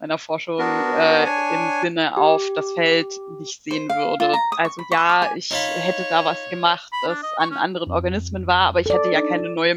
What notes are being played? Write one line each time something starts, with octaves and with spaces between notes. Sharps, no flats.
B3 D4 F#4 A#4
D4 C#5 G#5
G4
C5
F5
F4
A#5
D#6
C#6
B5
C#6
D6
G#5
D#4 F4 C#5 B5
B5
D4
D#5
C#6
C#4
F2
A4 D5
D4 D#4